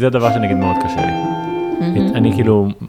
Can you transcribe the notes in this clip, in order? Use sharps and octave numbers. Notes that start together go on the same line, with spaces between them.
C4 F5
C4
A5
C4
E3 G5
E3
F4
E4
C4
G2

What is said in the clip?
זה דבר שנגיד מאוד קשה לי. אני כאילו